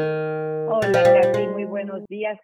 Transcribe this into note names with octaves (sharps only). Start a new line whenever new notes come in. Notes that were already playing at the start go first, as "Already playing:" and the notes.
Already playing: D#3
G3
F3
G3
G3
G#3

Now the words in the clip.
Hola, Katy. Muy buenos días.